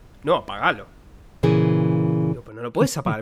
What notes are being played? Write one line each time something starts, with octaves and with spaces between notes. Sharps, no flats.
A#2 C#3 E3 G#4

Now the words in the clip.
no, apagalo. Digo, pero no lo puedes apagar.